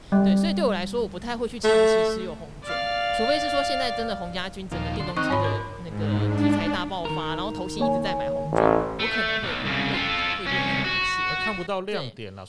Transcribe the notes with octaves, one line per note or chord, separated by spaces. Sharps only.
G3
A3
D5 F5
D#2 A#2 F3
D3 C6
D#3 C4 D#4 C#6 F#6
G#2 C#5 B5
D4 A#4
G#2
D4
D#3 A#4
A#3 C#5 G#5
A1
A3
B1
C2 C#3
F4 A4
C2 C#4
F#4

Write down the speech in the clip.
对，所以对我来说，我不太会去长期持有鸿准，除非是说现在真的洪家军整个电动车的那个题材大爆发，嗯、然后投信一直在买鸿准，我可能会会会愿意买一些，看不到亮点了，对。